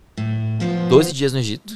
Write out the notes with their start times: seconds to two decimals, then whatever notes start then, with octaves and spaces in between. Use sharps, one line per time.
0.17 A2
0.60 F3 B3 F4 C5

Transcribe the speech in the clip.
12 dias no Egito.